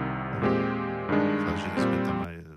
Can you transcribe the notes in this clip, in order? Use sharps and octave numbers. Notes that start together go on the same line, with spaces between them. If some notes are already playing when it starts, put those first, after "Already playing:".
Already playing: C2 C3 D#3
A#2 G#3 C4 G4
G2 D#3 G#3 D4
A#2 G3 C4